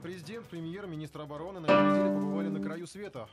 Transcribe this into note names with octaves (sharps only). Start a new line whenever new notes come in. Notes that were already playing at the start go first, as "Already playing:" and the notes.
G3 D4 D5